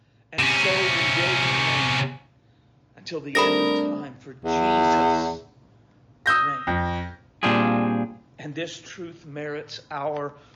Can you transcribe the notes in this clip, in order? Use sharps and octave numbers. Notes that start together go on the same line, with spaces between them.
C3 C#4
G3 A3 C4 D4 A#4 B5 D#6 A#6
E2
D#6 E6 G6 A#6
F2
A#2 G3 C4 D4 F4 G#4